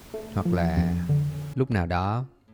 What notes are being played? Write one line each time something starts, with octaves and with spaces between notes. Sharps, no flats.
A3
F3
F2
D3